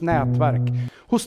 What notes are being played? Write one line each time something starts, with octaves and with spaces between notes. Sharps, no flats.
B2